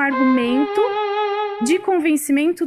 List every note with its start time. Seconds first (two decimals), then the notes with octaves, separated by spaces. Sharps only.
0.12 C5
0.49 G#4